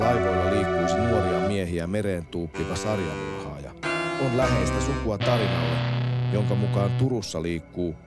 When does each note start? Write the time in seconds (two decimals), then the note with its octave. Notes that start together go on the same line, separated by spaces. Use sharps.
0.01 F2 F#4 D5 E5 F#5
2.53 G2
3.83 D#3 E3 C#4 F4
4.42 C2 C3 B3 D#4 C#5
5.21 B2 D5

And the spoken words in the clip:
laivoilla liikkuisi nuoria miehiä mereen tuuppiva sarjamurhaaja, on läheistä sukua tarinalle, jonka mukaan Turussa liikkuu